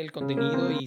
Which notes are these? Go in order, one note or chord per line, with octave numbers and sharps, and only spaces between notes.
C#3
A#3
C4